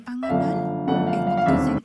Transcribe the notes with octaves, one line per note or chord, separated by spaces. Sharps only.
E5
G1 F#2 D3 F3 A3 F5
G1 F#2 D3 F3 A3 F#5
F5
F5
F5
E1 D#2 D3 G3 C4 E5